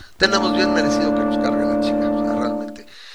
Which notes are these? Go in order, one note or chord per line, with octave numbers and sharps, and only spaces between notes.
A2 A#3 D4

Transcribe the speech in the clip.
tenemos bien merecido que nos cargue la chinga. O sea, realmente.